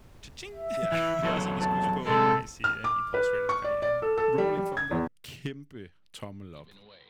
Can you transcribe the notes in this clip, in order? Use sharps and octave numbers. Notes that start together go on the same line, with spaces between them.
E5
E3
E2 F#3 A4
A5
C3 G#3 A4
F6
D6
B4
C#6
D5
D5
A4
A4
G3
G3
G#6
E2